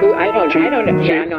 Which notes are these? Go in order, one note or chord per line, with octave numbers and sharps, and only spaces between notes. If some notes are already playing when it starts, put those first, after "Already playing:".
Already playing: F3 E4 B4
A4
D4
D#3 F#3